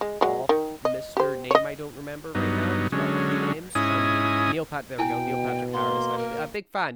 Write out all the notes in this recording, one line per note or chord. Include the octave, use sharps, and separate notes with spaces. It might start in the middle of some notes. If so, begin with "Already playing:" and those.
G#3
F#3 G#3
D#3
D#5
G4 C5
C#5 D#5
G2 F#3 B3 D#4
D3 F#3 G#3 C#4
G#2 C#4 E4 D#5 G#5 D#6
B2 E4 G5 G#5
A#3 C6
A#4